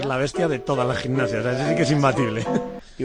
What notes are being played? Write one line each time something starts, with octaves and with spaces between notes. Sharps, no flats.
F4 G4 A4 D#5 F#5
A4 B4 D5 F#5
D#3 D4 G4 G#4 D5
A#3 F4 A4 D5 E5
D#3 E4 B4 C#5 B5 C#6
D#3 G3 B3 C4 B4 F5